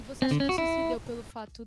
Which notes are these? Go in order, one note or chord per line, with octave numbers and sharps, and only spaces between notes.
C4
D3
C#4
F#4
E4